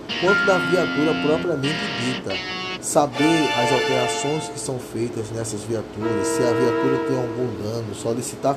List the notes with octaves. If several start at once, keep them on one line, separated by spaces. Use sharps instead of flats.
D#3 A#3
F2 F6
G3 A#3
F#3 F#4
A4 D5 F5 A5 F#6
E4 A#4